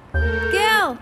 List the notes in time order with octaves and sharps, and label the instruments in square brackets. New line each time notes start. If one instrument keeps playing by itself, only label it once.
[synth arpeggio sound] D#2 [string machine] A3 A4 A#4 [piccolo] G6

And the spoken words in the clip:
Gil.